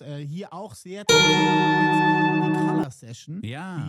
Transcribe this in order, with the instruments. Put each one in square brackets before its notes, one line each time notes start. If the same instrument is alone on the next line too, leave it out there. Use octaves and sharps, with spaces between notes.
[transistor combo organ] D#3 F#3 [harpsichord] A#4 [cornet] A5